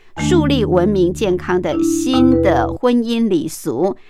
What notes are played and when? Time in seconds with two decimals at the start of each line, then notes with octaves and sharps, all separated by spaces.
0.16 E2 D#3 A3 D4
1.72 D4 E4
2.13 D#2 B2 E4 G5
2.32 B4